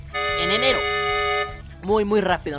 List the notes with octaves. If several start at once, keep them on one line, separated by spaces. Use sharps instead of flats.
G#4 D5 F#5